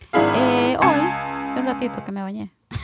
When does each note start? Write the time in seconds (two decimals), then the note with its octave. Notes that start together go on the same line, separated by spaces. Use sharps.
0.13 G#1 D4 E4 G#4 F5
0.82 C#2 G#5 A5 G#6 C#7